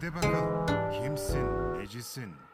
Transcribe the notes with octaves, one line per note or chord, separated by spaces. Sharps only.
G#2 D3 E3 G#3 E4
G#2 G3 D4
G#1 E2 E3 F#4